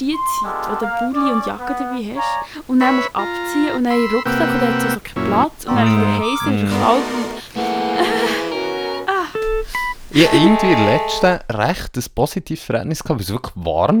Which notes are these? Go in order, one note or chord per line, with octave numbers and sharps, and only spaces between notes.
C6
G#3 B3 D4 F4 G4 A4
A#3 F5
C#4 D5
B3
C#5 D5 F5 G#5 A#5
B4 C#5 E5 B5
F4 A#5
B5 C6 E6
C3 A#3 B4 F#5 G5 E6
F#2 A#2 C#4 E4
F#4 G4 D5 A#5 C6 E6
B5 D#6 D7
B3 C5 E5
A#5
D6
F6 G#6
A3 B3 D#4 F#4 A#4 D5 C6
E3 F3 A3 A#3 G#4 F#5
B2 C#4 F#4 A#4
A4
B5
G#3 A3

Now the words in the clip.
die Zeit, wo du Bulli und Jacke dabei hast und dann musst du abziehen und dann in den Rucksack und dann hat es so keinen Platz und dann ist es Mm, wieder heiß, dann ist es mm. kalt und Ich hatte irgendwie in der letzten recht ein positives Verhältnis gehabt, weil es wirklich warm